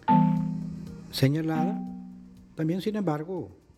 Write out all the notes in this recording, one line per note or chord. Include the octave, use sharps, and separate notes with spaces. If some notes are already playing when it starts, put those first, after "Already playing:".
E3 G3 B3 A5
F#3 B3 G5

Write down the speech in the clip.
señalada. También, sin embargo,